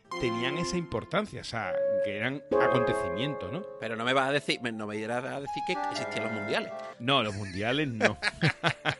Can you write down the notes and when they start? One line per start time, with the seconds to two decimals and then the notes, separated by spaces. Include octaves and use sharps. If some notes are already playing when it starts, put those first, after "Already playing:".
0.11 F3 C4 F4 C6
1.63 C#5
2.51 E4 G#4 C5 C#5
5.46 G#5
5.74 D4 G4
5.95 G#2 G3 E5 F5
6.14 E5
6.69 A3 G4